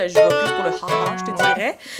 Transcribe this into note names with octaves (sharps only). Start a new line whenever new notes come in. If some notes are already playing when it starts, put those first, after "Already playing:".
A3 D#5 F5
D4
F#4 A4 F#5
E3 F#3 A3 E4
F#3
G4 B4 F#5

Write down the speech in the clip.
Je, je vais plus pour le haha, je te Ouais. dirais.